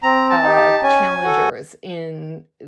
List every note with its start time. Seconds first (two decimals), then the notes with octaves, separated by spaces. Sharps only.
0.03 C4 A#5
0.30 A5
0.43 D#4 G4
0.57 A5
0.82 C#4 G#5
1.23 F#4 A4